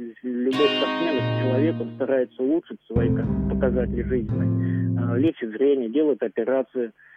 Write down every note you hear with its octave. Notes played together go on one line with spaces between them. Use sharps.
G#3 C4 D#4 F#4
A#2
E2 B2 A3 C4
G1 C2 G#2 C3
A2 C3 F3